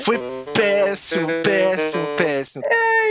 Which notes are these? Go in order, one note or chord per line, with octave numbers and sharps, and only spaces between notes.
C3
B2
C3
D3
E3
E3
E3
D#3
D3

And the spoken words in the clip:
Foi péssimo, péssimo, péssimo.